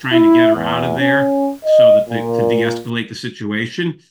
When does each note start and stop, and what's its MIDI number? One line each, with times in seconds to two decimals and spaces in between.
0.12 0.53 64
0.54 0.96 40
0.99 1.51 61
1.65 1.98 75
2.09 2.79 46